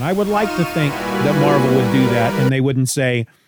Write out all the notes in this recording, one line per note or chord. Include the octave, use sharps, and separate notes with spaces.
D#4 F4 C#6 F6 D#7 E7
A#2 G3 E4 F#4 B4 G#5
G3 A#4 B4